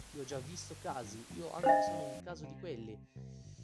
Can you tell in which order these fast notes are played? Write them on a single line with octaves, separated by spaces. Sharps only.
C5 D4 E5 D#5